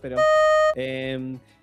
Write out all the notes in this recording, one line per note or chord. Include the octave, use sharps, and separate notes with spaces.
D#5